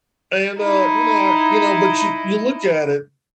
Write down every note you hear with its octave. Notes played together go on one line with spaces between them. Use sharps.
D#4 E4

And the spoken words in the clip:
and uh, you know, you know, but you you look at it,